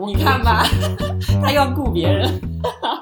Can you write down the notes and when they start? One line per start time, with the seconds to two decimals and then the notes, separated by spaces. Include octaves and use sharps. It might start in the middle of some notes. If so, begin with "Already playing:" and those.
0.14 F#2
0.43 E2
0.72 F#2
1.00 F#2
1.28 G2
1.57 F#2
1.85 E2
2.04 G2
2.14 F#2
2.43 E2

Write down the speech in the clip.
你看吧，他要雇别人，